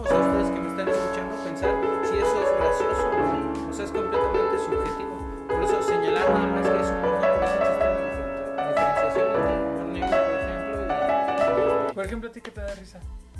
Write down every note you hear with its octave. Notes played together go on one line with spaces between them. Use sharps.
C#5
F#2 C#3 E3 B4 D5
A4 C#5
G#4 B4
A4
A4
G#4 B4
D5
A4 C#5
G#4 B4
A4
G#4 B4
G#4
D2 C#3 E3 A4
A4
G#4 B4
A4
A4
A4
G#4 B4
G#4
A4
G#4
A4
C#5
C#2 C#3 F#3 G#4 B4
D5
A4 C#5
B4 D5
C#5 E5
D5 F#5
C#5 E5
C#5 E5
D5 F#5
E5 G#5
C#5 E5
A4 C#5
C#2 C#3 E3 B4 D5
F#5
C#5 E5
D5 F#5
F#5
E5 G#5
D5 F#5
E5
B4 D5
A4
G#4 B4